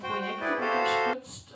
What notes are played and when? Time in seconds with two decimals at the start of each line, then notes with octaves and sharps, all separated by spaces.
0.03 F#4 C5 G5
0.21 G5
0.41 E4 G#4 B4 D5
0.61 F#4 G4 A4 C5 F5